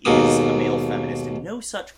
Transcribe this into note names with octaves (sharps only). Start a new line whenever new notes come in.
D#2 G#2 B2 A#3 D#6